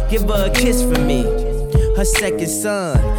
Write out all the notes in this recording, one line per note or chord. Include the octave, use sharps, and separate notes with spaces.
G#3
B3
A4
G#2